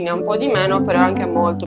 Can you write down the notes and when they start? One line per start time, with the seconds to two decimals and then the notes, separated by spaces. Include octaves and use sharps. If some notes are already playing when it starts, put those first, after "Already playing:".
Already playing: F3
0.12 A3
0.19 D4
0.32 A3
0.47 D4
0.54 D2
0.68 B3
0.73 G2 C4
0.94 G2 C4
1.15 A3 B3
1.35 G2 B3